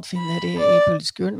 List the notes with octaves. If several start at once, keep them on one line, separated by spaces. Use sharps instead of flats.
B5
D5